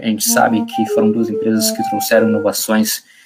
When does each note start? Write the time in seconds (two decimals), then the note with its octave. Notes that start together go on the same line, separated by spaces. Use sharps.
0.26 A#3
0.45 A#3
0.73 G5
0.88 G#4
1.14 F4
1.31 A4
1.52 A3
1.78 G5
2.11 A#4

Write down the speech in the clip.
A gente sabe que foram duas empresas que trouxeram inovações